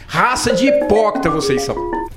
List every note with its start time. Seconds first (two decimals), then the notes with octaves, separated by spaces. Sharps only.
0.17 E5
0.35 D#4
0.50 C5
0.67 D5
0.81 D#4
0.96 F5
1.15 C#4
1.28 D6
1.42 G#4
1.57 F5
1.77 F4
1.93 E4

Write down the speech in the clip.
Raça de hipócrita vocês são.